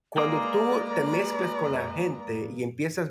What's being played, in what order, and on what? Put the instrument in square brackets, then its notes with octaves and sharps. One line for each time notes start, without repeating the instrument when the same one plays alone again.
[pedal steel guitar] G#3 A#3 D6 [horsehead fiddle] B4 D5 [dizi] A#5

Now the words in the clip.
cuando tú te mezclas con la gente y empiezas